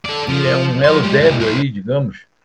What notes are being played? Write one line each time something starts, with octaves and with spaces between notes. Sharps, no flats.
A4 D5
F3
F#3 C6
G#3 G4
C2 A2
A#4 C5